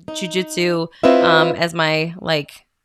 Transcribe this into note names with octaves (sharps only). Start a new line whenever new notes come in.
D#4
C4 E4 F4 B4 D#5 E5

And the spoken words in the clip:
jujitsu um as my like